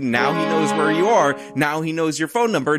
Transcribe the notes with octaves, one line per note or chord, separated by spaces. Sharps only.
G#3 C#4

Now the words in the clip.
Now he knows where you are. Now he knows your phone number.